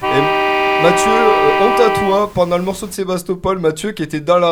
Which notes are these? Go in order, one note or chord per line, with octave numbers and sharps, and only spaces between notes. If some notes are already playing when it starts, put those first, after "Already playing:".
D#4 G4 B5